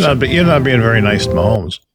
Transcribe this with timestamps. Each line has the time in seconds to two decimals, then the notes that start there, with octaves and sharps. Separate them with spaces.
0.10 F2
0.19 E4
0.27 F2 A2
0.44 C3 E3 G4
0.70 G4
0.77 A2 C3
0.94 G2 B2 G4
1.11 F2 A2
1.20 C5
1.28 F2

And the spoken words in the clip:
You're not, you're not being very nice to Mahomes.